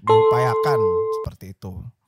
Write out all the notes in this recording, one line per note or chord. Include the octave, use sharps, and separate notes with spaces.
A4 C6